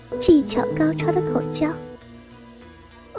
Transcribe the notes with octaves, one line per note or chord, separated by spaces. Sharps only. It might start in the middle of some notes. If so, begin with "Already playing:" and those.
B3 B4
G#3
A4
B4
D#3
D#3 A4
B3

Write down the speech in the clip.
技巧高超的口交。